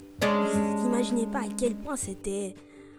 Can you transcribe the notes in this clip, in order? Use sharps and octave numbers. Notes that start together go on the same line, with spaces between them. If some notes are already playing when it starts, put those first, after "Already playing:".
G#3 C#4 D4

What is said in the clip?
vous imaginez pas à quel point c'était